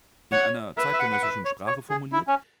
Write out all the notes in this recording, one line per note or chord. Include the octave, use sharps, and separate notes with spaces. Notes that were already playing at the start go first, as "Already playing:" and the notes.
C#5 F#5
B4 E5
E5
F#5
F#5
E5
C#5
C#5
G#4
E4
C#4